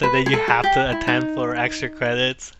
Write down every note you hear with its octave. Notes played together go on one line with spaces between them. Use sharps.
B4
G#4
A4
G#4
G4
E4
D#4